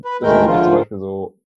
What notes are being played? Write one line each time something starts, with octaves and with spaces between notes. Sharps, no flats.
B4
D2 D#3 G#3 A3 A#4 G5
D3 F3 F4